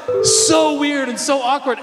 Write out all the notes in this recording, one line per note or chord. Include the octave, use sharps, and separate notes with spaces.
B4
G4
A4